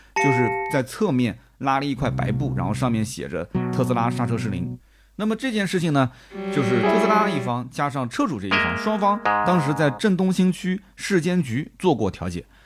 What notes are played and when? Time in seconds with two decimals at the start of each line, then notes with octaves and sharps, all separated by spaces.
0.16 G4 F5 A5 A#6 C#7
1.98 C2
3.55 B2 F#3
6.35 F#3 G3
6.83 E4 G#4
8.51 G#3 A#3 A#4 D#5 E5
9.25 G#2 G#3